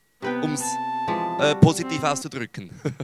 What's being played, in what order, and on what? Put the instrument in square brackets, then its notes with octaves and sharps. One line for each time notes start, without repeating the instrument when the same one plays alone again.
[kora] C3 B4 G5 [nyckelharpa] B3
[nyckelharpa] A5
[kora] E3 F3 G#3
G3 F#4
[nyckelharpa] C4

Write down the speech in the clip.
um es äh, positiv auszudrücken.